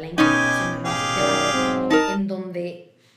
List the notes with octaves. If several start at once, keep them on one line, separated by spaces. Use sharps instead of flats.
B2 C#4 D#4 G4 G#5
G4 G#4 F5
F#2 D#3 D5
G#2 F#3 C4
D#4 A#4 A5